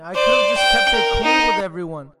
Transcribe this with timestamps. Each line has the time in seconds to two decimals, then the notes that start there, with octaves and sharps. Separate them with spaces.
0.15 C5 D5
0.57 G5
0.92 A#4
1.24 D#4